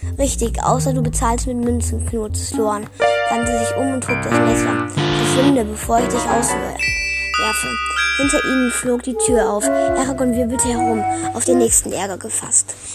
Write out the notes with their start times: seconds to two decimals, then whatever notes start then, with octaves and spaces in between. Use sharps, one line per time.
0.03 F2
0.18 A#1
0.67 D#3
1.12 A1
1.69 E2
2.30 F2
2.54 C#4
3.00 A#4 D5 F5
4.08 C2 D7
4.31 A#2 D4
4.98 D3 F4
5.97 F#2 D#3 F#3 E4
6.14 D#4 F4 C#5 B5
6.27 D2 C3 A#3 G#4 A#4 G#5
6.48 F#2 B3 C#4 F#4 A5 B5
6.79 B6 D7 E7
7.34 D#6 F#6
7.96 F6 G6 G#6 D7
9.11 G#4 A4
9.60 C#4 F4 E5 F#6
10.08 E5
10.51 A#4
10.73 E4 F#5
11.47 F4 D#5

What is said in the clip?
Richtig, außer du bezahlst mit Münzen, knurrte Sloan, wandte sich um und hob das Messer. Verschwinde, bevor ich dich rauswerfe werfe. Hinter ihnen flog die Tür auf. Aragorn wirbelte herum, auf den nächsten Ärger gefasst.